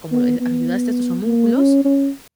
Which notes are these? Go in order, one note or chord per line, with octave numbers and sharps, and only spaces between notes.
B3
B3
A#3
C#4
C#4